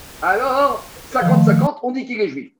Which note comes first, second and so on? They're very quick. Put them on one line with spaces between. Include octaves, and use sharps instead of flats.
F3 D#3 A3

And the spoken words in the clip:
alors 50-50, on dit qu'il est juif.